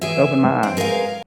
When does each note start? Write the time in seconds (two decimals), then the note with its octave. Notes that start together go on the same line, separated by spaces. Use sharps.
0.01 E3 G#4 E5
0.63 C4
0.77 G#4 A#4 B4 D5 F5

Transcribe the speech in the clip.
It's opened my eyes.